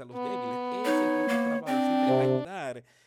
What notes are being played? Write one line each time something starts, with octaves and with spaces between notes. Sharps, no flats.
B3
D#4 C#5
A#3
C4 D4 G5
C3